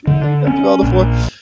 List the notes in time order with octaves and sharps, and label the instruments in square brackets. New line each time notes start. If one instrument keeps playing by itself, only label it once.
[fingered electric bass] D3
C#4
A#1